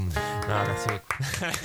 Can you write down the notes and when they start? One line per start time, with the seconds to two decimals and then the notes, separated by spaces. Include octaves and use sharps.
0.16 G#2 G#3 G#4
0.54 F3 A#3 D4 F4